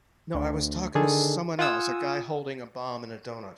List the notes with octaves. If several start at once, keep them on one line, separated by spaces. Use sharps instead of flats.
D2
D3 D#3 G#4 A4
F4 F#5 G#5 D#6 E6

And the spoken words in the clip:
No, I was talking to someone else, a guy holding a bomb in a donut